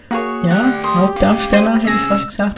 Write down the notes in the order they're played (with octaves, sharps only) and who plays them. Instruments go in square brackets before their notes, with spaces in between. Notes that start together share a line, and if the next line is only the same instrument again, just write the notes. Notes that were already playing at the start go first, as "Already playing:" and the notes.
[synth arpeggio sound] A#3 [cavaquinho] F#4 G#4 C#5
[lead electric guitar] A3 D5 [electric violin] G4 [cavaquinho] F#5
[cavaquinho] C6 D#6
[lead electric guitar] C#4 F5 [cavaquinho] D6
[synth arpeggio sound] C5 D#7
[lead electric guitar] C3 C#4 [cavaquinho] G#4 [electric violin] E6 [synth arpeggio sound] A#6